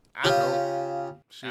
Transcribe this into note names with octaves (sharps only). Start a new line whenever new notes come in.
C#3 F4 G4